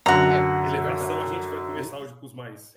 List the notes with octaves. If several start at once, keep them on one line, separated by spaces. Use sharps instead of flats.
F#2 D3 F#4 A#5